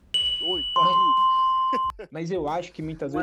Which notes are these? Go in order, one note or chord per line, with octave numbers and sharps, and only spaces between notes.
F#7
C6